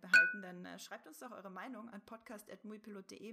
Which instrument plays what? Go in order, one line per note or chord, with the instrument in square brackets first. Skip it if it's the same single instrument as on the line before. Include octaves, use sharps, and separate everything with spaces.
[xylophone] F#6 G6 D#7